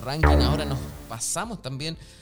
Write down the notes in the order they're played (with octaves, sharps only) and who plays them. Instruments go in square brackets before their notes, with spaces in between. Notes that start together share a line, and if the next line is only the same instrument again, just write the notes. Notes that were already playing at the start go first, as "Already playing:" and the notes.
[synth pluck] D2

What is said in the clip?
ranking. Ahora nos pasamos también